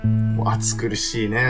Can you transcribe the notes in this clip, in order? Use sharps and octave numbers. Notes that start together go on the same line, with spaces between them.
A2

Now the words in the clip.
もう暑苦しいね。